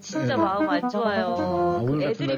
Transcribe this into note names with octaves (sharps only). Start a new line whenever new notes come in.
D#4
E4
D#4
D4
B3
G#3
G#3
A3
A#3
D#4
F4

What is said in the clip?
진짜 네. 마음 안 좋아요. 아, 그 애들이